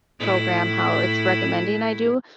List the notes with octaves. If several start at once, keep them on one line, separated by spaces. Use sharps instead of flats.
A2 E4